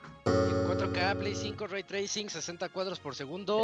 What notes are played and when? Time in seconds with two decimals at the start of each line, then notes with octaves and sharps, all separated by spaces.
0.26 F#2 A2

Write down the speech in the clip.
Y en 4K, Play 5, Ray Tracing, 60 cuadros por segundo.